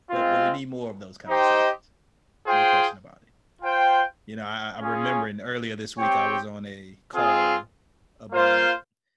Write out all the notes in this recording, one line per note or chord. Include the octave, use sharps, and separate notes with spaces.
G#3 C4 F4
D#4 G4 C5 D#5 G5
F4 G#4 C5 G5
F4 C5 G5
C#4 F4 G#4 C#5
C4 G4 C#5 G5
C4 F4 G#4
A#3 F4 C5 F5